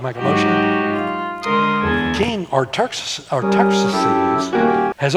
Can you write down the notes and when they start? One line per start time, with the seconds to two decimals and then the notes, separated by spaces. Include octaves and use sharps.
0.17 G#2 F#3 D#4 F#4 G4
0.91 F4
1.42 D3 G#3 A#4 C6 D#6
1.81 E2 G#4 A4 G#6
3.42 G3 C#4 A#4 D#6
3.92 F#2 E4 G4 A4
4.53 D#1 A#3 F#4 G4 G#5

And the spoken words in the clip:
make a motion. King Artaxerxes has